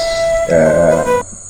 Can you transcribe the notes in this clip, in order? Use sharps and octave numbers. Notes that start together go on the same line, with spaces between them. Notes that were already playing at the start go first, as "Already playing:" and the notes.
Already playing: E5
C5
B4
C5
B4